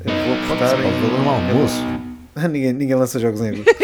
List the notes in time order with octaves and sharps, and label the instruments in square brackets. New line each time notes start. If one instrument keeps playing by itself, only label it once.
[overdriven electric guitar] B3 D#4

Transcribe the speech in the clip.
eu vou apostar em. valer um em almoço. agosto. ninguém, ninguém lança jogos em agosto.